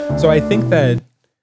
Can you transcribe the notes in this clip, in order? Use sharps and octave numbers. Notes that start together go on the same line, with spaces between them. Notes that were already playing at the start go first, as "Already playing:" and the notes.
Already playing: D4
D2
A3
B2 E4
F#3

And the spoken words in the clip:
So I think that